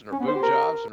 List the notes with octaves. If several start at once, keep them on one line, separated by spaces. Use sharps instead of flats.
C#4
B3
C5
G4
A#4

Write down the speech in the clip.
and their boob jobs and